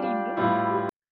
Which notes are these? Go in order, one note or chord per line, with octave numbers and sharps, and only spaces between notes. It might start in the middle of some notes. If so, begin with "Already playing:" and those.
Already playing: G3 D4 F4 G4 D5
A2 G3 B3 E4 F4
G4